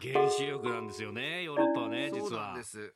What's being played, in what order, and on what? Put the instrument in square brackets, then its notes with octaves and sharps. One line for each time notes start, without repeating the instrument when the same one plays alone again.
[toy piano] F#4 G#4 A4 D#5 F#5
F#4 B5
C#4 D4 E4 D5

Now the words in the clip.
原子力なんですよねヨーロッパはね実はそうなんです。